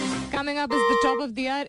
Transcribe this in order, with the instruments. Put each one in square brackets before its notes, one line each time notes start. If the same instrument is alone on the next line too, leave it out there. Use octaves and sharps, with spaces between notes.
[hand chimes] A#4 [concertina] A#5 C6 D6